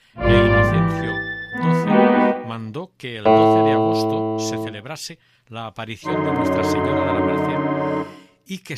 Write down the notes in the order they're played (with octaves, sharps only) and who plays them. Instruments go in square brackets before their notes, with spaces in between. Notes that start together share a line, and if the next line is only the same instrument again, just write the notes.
[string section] G#1 A#2 G3 F4 D5
E3 G4
A6
E3 B3
G#3 A#3 B3 D#4 F#4 G4
[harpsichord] A2
[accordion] F#2 D3 F#3 D#4 C6